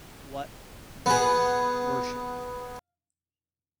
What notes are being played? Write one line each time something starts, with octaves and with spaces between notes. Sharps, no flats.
B3 G#4